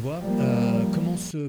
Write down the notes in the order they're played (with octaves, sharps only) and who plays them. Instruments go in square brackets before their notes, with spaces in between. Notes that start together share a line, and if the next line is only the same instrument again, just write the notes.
[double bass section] F3 G3 A#3